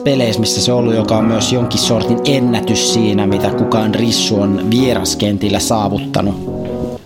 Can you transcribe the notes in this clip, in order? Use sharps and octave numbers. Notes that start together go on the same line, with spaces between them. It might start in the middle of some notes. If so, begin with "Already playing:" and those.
Already playing: B3
F#3
B3
F#3
G#2
G#1
B1
B1
B1
F#3
B3
B2
F#3
B3
F#3
F#3
C#2
B2
C#2
C#4
F#3
C#4
F#3
D#2
C#4
C#4
D#2
C#4
C#3
C#3
F#3
F#1
B3